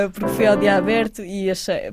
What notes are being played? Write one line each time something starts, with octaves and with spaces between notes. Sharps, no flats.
D2 C3 G3 C4 E4
C4
D4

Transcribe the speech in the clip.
Uh, porque fui ao dia aberto e achei.